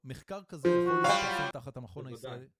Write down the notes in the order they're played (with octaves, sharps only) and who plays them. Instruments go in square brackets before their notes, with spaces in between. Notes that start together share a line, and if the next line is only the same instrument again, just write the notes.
[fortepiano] F3 [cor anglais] C5
[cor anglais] F#4
[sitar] F#3 G3 [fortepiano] F5
[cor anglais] F4